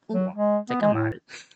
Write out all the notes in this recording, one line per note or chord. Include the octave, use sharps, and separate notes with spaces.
F#3
G#3
B3
G#3
A2